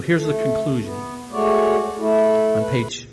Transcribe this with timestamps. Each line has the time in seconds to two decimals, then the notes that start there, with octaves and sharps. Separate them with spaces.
0.13 A3
0.82 B3
1.32 G#3 A3 F#4 C#5 D5
1.98 A3 E4
2.59 B4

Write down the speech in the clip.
here's the conclusion on page